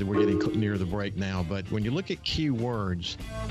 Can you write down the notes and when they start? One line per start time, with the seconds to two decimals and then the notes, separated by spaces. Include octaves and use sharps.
0.14 D#4 F4 G#4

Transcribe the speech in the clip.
We're getting near the break now, but when you look at keywords,